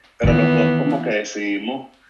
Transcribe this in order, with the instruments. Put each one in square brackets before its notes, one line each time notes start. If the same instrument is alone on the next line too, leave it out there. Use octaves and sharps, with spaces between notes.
[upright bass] D#3 D#4 [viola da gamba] E3 B3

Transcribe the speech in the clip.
pero los dos como que decidimos